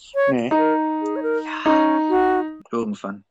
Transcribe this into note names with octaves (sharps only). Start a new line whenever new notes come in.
C#5
D#4
A#4
G#4
C#5
A#4
C#4 D#4
F#4